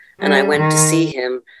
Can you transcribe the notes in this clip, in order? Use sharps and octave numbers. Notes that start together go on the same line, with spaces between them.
G3
D#3